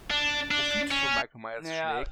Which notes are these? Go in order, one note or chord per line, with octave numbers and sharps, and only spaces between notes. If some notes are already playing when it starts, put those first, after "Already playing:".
D4
D4
C#4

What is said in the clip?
Profit von Michael Myers naja, schlägt.